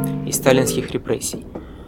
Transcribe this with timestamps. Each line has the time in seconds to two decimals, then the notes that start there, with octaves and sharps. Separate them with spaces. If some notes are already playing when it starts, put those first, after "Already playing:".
Already playing: D3 G3 C4 A4
0.46 E3 B3 D4 B4
0.57 A4
0.67 G4